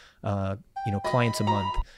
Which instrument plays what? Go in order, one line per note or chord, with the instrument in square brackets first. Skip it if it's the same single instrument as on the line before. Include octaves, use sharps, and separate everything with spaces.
[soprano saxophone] G5
[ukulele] D#5 [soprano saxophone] B5
[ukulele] A#5